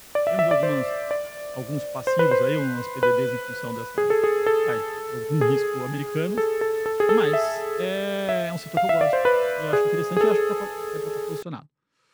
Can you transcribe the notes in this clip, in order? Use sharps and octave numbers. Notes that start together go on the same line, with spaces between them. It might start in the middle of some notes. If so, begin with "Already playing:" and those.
D5
E5
E5
D5
C5
D5
C5
B4
C5
B4
G#4
A4
G#4
A4
G#4
A4
A4
A4
G#4
A4
E5
E5
F5
E5
D5
C5
B4
G#4
G#4
A4